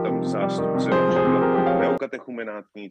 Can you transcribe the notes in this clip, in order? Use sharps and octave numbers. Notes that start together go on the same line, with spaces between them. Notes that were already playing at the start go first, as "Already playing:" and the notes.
Already playing: D#3 F3 G4 A#4
C3
C3
G3
D#3
C3
F3 G#4 C5
F3
G#4 C5
C3
C3 G4 A#4
F3 G4 A#4
C#5 F5
F3 G4 A#4